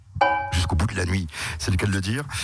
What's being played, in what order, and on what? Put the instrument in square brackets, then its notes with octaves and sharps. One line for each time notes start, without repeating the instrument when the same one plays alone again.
[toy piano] C#5 G#5 B5